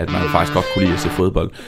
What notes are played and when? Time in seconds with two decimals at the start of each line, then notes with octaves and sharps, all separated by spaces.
0.08 D3
0.61 C5
0.85 D#3 D4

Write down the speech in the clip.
at man faktisk godt kunne lide at se fodbold.